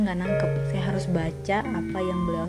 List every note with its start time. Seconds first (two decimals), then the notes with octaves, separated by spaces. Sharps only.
0.25 C#3 G#4 A#4 C#5 D#5
1.65 A3 E4
1.96 C6 D6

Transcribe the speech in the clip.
nggak nangkep. Saya harus baca apa yang beliau